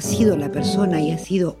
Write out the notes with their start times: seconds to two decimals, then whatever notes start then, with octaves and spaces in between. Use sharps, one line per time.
0.03 F#2 A#2 G3 G#3
0.31 G3 G4
0.57 E3 F#3 G3 A3 B3 F#4